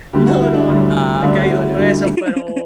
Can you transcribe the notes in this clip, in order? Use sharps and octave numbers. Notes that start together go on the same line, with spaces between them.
D2 D3 G3 G4
F#4
E4
D4
D2 D3 G3
D2 D3 G3 D4
F#4
E4
D2 D3 G3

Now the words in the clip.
No, no, no, no, he ah, caído preso, pero